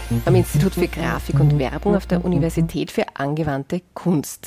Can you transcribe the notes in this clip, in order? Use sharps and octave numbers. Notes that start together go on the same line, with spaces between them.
A#2
C#3
A#2
D3
F3
E3
C#3
D3
F3
F3
C#3
E3